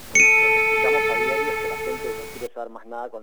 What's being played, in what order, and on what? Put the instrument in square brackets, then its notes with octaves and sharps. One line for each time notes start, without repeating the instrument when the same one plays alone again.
[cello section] A4 [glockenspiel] C#7 D#7